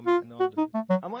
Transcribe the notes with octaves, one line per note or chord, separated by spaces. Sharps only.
F4
F#4
D#4
A3
F#3